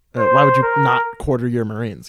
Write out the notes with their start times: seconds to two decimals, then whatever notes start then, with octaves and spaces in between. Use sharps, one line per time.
0.19 C5
0.63 A#4